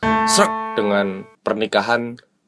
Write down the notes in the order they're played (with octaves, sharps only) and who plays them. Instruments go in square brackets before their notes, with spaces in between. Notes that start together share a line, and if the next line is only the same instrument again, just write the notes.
[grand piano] A3